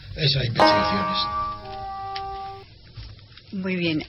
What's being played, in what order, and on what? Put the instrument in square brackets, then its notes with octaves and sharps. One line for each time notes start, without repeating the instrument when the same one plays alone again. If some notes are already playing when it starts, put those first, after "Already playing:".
[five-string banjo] G#3 D#4 [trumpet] D6
[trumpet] G4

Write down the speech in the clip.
esas investigaciones. Muy bien.